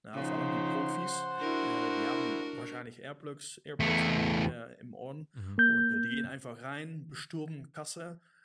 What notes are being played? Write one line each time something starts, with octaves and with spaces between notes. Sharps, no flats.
C#3 F3 D#4 C5 F#5
D4 E4 F#4 A#4
E2 A3
A#3 G6